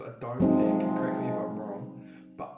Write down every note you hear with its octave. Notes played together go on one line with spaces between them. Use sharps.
C3 F3 F#3 G#3 C4 D#4